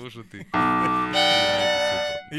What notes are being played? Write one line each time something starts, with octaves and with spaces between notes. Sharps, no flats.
B1 D6
D5 F#5 G5
F#5